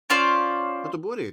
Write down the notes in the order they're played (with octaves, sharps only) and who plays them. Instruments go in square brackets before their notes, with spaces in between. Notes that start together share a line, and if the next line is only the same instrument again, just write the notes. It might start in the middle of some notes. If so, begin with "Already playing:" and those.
[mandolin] C#4 F4 C5 D5